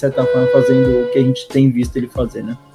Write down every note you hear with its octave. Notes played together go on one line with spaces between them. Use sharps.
B4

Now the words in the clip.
certa forma fazendo o que a gente tem visto ele fazer, né?